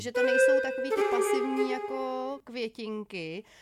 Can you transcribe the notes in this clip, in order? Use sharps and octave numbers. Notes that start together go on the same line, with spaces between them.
B4
C5
A4
G4
G#4
G4
G#4
G#4